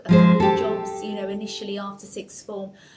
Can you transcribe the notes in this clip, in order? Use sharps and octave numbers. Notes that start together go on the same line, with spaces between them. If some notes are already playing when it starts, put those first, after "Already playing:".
F3 G#3 C5
G4 A4